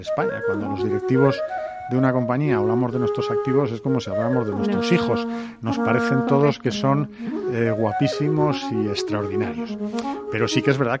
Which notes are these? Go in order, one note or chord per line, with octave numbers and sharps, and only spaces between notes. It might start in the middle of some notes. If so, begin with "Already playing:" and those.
D#5
A#4
C#5
A#4
D#4
A#3
C#4
F#4
F#4
F#4
A#4
C#5
D#5
F#5
D#5
F#5
D#5
F#4
G#4
A#4
C#5
D#5
C#5
A#4
G#4
C#4
A#3
A#3
C#4
A#3
A#3
G#3
A#3
D#4
G#4
F#4
D#5
C#5
F#5
D#5
G#4
F#4
F#4
C#4
C#4
F#4
G#4
F#4
D#4
G#4
F#4
A#3
A#3
G#3
G#3
A#3
C#4
G#4
G#4
G#4
D#4
G#4